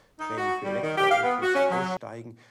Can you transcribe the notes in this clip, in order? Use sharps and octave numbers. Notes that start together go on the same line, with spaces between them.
D#4
F#4
G3
D#3
G4
F5
B3
F#4
C#4
F#3